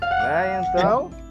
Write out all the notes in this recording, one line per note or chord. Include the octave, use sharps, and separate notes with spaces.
F5
F#5
D6